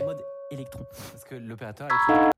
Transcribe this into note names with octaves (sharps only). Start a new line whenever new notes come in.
C#5
A#5 B5 C#6 E6 G#6 B6
D4 D#4 A4 D#5 F5 F#5